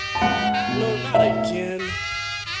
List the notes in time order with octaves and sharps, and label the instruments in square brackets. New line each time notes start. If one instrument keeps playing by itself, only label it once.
[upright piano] A5
C#2 F#5
B2
A2 E5